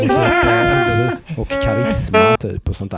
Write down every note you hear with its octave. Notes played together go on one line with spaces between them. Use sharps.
G4
F4
C#4
A3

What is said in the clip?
och, typ, eh, precis, och karisma typ och sånt där.